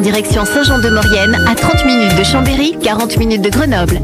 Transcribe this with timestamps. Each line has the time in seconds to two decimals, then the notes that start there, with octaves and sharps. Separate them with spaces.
0.40 F#6
1.55 D5 F5